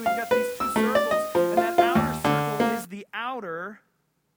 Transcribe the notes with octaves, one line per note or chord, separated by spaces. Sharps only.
F5
B4
E6
A3
D5
D#5
F3
F4
F4
D#2
D3
A#3